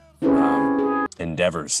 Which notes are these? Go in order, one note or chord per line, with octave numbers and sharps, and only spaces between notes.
C4 C#4 E4 G4 G#4 B4
G#4